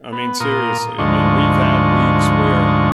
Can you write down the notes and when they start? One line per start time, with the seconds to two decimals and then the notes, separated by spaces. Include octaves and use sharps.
0.12 B3
0.40 A#2 F4 A#4 D#6
0.98 D2 G#2 F3 D4 D#5 C#6